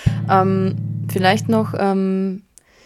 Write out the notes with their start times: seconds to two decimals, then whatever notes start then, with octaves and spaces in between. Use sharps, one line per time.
0.06 A2 D3 E3 G3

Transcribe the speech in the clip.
Ähm, vielleicht noch ähm,